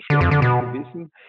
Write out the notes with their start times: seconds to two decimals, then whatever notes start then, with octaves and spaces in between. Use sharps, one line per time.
0.10 D3
0.21 F2
0.31 D3
0.42 B2